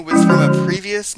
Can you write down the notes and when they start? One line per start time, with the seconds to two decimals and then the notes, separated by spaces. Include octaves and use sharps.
0.11 F3 G#3 C#4 E4
0.30 D3 F#4